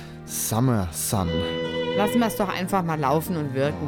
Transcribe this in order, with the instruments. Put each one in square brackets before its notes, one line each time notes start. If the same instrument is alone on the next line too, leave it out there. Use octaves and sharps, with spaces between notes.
[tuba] E2 [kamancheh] B4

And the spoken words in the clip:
Summer Sun. Lassen wir es doch einfach mal laufen und wirken.